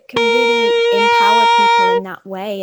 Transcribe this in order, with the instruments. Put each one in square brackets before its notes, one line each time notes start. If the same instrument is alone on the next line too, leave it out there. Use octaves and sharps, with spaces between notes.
[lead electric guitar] A#4